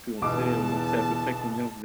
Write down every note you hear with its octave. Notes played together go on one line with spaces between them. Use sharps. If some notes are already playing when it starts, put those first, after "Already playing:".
G1 E2 B2 A5 D6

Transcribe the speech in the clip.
qu'on sait, on sait à peu près combien vous